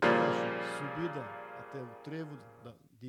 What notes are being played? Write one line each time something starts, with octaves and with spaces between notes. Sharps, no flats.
A#2 C#3 F3 G3 A#3